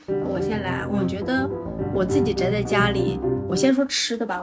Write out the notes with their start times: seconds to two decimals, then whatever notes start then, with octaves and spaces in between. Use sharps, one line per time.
0.08 D3 G3
0.21 F2
0.36 D3 G3
0.51 F1
0.64 F2 C3
0.80 F1
0.94 F2 C3
1.07 G2
1.22 F3 B3 E4
1.37 G2
1.50 F3 B3 E4
1.65 A1
1.79 G2 D3 G3
1.94 A1
2.08 G2 D3 G3
2.22 C2
2.36 B2 G3
2.50 C2
2.65 B2 G3
2.79 C2
2.94 C3 G3 D4 F4
3.07 C2
3.22 C3 G3 D4 F4
3.36 G2
3.50 D3 G3